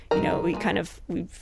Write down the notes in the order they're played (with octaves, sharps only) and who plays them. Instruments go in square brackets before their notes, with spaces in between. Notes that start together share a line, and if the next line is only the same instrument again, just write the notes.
[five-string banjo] D#3 F#3 D#4 A#4 A#5
G#3 B3 F4